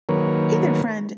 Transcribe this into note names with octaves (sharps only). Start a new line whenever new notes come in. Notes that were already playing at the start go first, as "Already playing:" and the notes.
D#3 F#3 A#3 A#4 B4 C#5